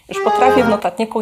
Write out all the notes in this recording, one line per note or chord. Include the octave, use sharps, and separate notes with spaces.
G4
G#3 G#4
F2
C5
C3 A#3 A#4